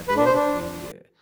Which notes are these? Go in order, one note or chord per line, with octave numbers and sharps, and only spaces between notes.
B4
D4
C5
D4